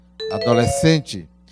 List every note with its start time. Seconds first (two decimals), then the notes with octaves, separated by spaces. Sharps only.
0.20 A4
0.31 E5
0.41 B4
0.52 F5
0.63 C#5